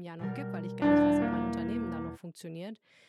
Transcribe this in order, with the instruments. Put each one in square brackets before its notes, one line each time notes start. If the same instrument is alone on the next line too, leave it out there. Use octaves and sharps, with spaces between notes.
[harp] B2 G3 A#4
[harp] E2 G3 B3 [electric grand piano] D4
[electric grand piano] A#3